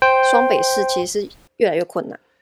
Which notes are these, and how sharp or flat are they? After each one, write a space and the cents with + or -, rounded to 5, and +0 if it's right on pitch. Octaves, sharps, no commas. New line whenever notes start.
C5 +0 G5 +0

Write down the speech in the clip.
双北市其实是越来越困难。